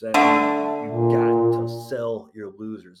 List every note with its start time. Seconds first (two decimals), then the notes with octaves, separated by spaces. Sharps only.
0.14 D3 A3
0.87 A#2